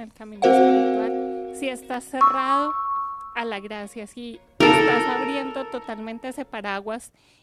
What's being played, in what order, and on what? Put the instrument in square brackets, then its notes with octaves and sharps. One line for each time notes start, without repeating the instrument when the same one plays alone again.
[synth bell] C4 F#4 A#4 C5 F5 F#5
[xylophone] C#6 E6
[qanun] A4 A#4